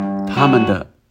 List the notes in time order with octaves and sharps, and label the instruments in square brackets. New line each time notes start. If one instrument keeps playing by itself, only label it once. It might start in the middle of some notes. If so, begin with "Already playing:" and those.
Already playing: [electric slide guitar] G2
G2 F#4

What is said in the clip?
他们的